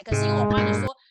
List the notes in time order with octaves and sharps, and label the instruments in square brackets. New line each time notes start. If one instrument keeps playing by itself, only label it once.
[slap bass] G#2 C3 [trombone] G#3
[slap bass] G#2
G2 A#2